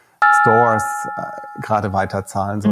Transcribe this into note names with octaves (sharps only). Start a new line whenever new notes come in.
G#5 E6 F6 A6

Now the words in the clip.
Stores äh, gerade weiterzahlen. So, ne?